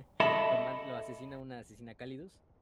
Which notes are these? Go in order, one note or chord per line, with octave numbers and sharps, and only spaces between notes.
A4 D#5 E5 A5 B5